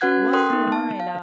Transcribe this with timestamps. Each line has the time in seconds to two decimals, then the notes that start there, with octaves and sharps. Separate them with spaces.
0.01 C#4 F#4 B4 F#5 F#6 G#6
0.33 A4 A#4 G5 C6 D#6 F#6
0.50 B3 D#4
0.72 A5
1.00 F5